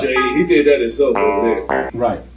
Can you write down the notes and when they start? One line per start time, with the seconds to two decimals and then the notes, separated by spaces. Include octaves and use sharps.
0.16 G#4
1.15 G2
1.69 C2